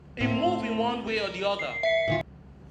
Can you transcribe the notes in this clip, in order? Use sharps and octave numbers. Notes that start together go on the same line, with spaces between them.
A2 C4
A#4
C7
E5 B6 C#7
A#2 D#3 F4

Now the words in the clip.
a move in one way or the other.